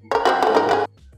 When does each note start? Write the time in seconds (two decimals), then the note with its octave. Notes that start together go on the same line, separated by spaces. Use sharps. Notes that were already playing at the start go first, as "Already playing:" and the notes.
0.11 A#4 C#5
0.25 F#3 C4 F#4
0.42 F#3 A3
0.55 D#4 A#4
0.69 G#3 F#4 G#4